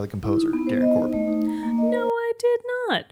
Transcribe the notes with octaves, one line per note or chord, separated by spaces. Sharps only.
E4
D#4
B3
C5
D#5
D#4
A3
D#4
A#5
A#3
D#5
C5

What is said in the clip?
the composer Darren Korb? No, I did not.